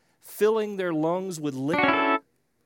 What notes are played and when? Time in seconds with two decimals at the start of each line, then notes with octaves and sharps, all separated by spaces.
1.74 D4
1.78 F#4
1.83 C#4
1.88 E4
1.93 A4